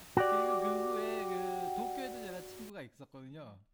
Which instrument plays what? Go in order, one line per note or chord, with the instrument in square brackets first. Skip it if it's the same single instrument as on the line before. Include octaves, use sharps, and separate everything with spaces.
[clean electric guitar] F#4 G4 D5